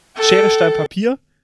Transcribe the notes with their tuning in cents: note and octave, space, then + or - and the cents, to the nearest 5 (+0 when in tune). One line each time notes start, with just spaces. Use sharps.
A4 +0 G5 -45